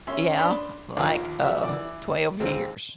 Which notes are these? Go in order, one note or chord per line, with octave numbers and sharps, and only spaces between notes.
C#4 E5 C6
D4 B5 C6 D#6
A#1 D#2 A#2
G3 F#4 E5
E3 D5
D#2 G#3 C4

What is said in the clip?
Yeah, like uh, twelve years.